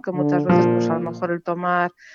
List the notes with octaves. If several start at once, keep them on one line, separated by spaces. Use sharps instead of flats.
D3
A#2 F3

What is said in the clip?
Que muchas veces pues a lo mejor el tomar